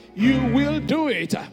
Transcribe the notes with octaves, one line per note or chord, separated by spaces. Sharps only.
D2 C#3